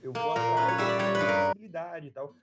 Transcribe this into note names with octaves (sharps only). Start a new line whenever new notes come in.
A#3
A#2 A#4
C#4 B4
C#5
G3 E5
D5
G3 C#5
B4
G2
A#4